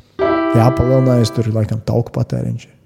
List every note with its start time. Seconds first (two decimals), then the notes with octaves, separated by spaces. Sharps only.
0.19 E4 G4